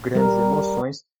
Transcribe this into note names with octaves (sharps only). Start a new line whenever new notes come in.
G3 A#4